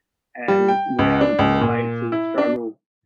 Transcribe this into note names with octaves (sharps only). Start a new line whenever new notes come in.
G3
G5
C#2
D4
C#2
A#2
E4
D4